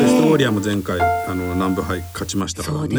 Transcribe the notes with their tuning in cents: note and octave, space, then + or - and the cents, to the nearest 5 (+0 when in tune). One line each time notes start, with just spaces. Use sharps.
F3 +0 A3 +45 D4 +0
A4 +30 F5 +0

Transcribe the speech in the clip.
ベストウォリアーも前回あの南部杯勝ちましたからね。